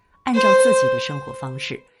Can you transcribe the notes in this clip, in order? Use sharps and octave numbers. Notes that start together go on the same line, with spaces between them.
C5